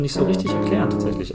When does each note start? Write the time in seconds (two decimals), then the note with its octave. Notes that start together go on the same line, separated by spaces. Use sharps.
0.15 F#2 F#3 G3
0.47 G#2 F3 D4 C#6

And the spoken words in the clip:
nicht so richtig erklären tatsächlich.